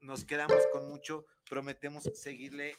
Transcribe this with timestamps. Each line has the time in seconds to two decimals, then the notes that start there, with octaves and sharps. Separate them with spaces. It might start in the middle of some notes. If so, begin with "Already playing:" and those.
0.49 A4 C5 D5